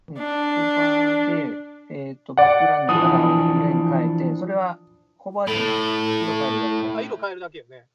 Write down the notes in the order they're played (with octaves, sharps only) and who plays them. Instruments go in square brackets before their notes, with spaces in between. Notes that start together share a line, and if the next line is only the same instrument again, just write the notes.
[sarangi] D4
[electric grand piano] D5 F#5
[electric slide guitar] E3 F3 D4 [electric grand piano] D#6
[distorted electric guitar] A2 [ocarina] A4